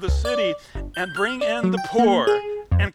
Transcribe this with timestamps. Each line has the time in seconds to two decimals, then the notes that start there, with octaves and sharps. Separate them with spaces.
0.08 C#2
0.25 D5
0.75 G1
0.94 G6
1.16 F6
1.41 D5
1.63 F#3
1.77 G5
1.99 A#3
2.27 G#4
2.72 F2